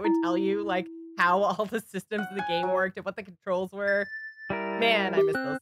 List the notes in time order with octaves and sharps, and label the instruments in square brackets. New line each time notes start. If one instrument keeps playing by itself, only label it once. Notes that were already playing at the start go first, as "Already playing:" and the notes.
[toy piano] E4
[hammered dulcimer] F#5
G#5
F#3
[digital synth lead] A6
[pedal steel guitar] G3 E4 A#4
[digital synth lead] G4
[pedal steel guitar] C4 [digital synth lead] F#6